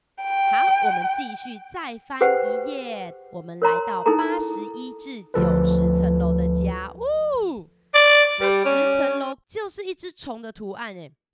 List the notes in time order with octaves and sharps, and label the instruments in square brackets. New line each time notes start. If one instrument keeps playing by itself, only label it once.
[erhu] G5
[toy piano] G4 G#4 B4 C5 F#5 G5
A#4 C#5 A#5 C6
D#4 E4 G#4 A4 A#5
[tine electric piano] D2 F3 A4 B4
[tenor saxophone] D5
G3
C#4